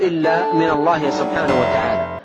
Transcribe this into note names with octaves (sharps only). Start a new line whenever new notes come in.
D4 A4 A5
G#4
A2 F#3 G3 D#4
F1 E5